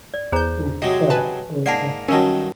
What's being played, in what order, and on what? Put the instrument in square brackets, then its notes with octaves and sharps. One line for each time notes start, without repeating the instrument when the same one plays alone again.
[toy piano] D5
[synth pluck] E2 G6 [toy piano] G#4 C5 A#5
[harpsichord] C3 F#3 G#3 [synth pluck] D#5
[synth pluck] B4 G#5 A5
[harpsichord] G#2 A#3 A#4 [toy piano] D5 F#5 A5 [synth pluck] C7
[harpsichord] G2 D#3 F#3 [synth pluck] C#4 D#5 [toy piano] A#4 A5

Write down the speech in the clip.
Христа Бога.